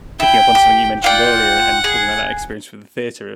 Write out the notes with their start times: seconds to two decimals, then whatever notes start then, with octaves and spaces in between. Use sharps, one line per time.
0.20 E4 G5
0.55 G4
1.04 F4 D5 F#5 G5
1.84 G#4